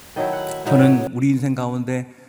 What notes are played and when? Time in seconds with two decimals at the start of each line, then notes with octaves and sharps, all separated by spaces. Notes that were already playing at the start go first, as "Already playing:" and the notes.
0.16 D#3 F#3 A3 E4 D#5
0.33 F#5
0.49 E5
0.65 A2 F#3 B3 D#4 E5
0.82 C#5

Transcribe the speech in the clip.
저는 우리 인생 가운데